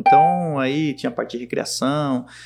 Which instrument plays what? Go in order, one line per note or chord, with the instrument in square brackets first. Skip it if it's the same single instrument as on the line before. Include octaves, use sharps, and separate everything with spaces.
[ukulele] G5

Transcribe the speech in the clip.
Então aí tinha a parte de recreação,